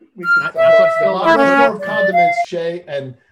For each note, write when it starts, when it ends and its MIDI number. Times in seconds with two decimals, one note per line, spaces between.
0.24 0.46 89
0.56 1.11 76
1.23 1.36 64
1.37 1.64 61
1.80 2.11 74
2.13 2.40 77